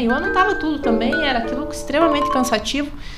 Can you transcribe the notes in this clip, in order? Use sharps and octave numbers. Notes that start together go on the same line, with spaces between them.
G6
D#4 F#4 A#4 G6
G6
D#4 G4 A#4 C#5
F#6
E4 A4 D5
E4 A4 D5 C#6
C6
C6
C#6